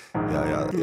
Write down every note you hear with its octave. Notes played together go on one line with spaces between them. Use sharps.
A#1 G#2 D#3
D#3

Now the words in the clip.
ja, ja, mm.